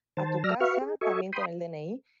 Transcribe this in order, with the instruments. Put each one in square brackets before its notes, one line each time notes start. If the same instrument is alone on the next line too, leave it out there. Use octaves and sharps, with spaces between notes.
[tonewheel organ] D#3 C5 A5
F#3 D5 E6 F6 A#6
F#4 B4 E5 F5 C#6 F6
G#4
F#4 A4 D#5 E5 G#5 C#6
G5 B5 C6 D#6